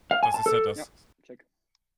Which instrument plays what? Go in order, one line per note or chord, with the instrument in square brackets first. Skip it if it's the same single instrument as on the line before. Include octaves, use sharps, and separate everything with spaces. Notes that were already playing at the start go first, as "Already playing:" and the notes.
[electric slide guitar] F5
G#5
A5
A4